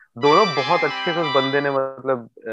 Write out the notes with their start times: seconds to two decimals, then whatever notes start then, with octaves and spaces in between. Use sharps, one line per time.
0.22 G3 C4 G4 B5 D6
0.55 G#5 C6
0.88 G5 B5
1.21 B5 D6